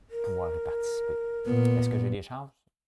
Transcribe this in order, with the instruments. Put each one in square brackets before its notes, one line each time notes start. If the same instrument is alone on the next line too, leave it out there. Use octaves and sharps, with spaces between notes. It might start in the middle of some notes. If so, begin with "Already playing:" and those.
[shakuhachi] A#4
[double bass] A#2 B3